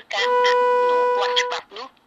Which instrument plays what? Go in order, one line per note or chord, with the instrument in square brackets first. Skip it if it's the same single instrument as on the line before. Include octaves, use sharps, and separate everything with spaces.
[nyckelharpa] B4